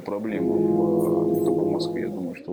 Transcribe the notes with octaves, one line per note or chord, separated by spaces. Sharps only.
G#1 E3 G#3 F4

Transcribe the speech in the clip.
проблема в, не только в Москве, я думаю, что